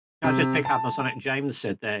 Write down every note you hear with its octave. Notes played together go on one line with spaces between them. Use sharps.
C3
A5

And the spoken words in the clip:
I'll just pick up on something James said there.